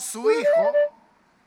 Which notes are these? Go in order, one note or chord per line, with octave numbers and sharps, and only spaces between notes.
A4
A#4
D5
E5
D5
D5